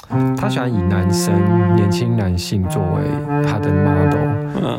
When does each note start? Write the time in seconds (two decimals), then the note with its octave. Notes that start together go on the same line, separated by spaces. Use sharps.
0.10 C3
0.41 C3
0.73 F3
2.63 D#3
2.95 D3
3.27 D3
3.59 D3